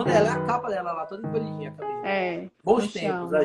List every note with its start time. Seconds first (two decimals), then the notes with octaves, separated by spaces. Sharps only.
0.05 F#2 D#3 G#4
0.35 B4
1.24 G#2 D#3
1.82 G#4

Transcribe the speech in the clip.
Money, ela é a capa dela lá, toda encolhidinha, a Camila. É, Bons tempos, a né?